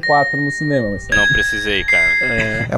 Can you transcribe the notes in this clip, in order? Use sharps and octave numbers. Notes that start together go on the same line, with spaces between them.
A#6
G#6
C7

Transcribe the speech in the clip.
4 no cinema. Mas... Não precisei, cara. É,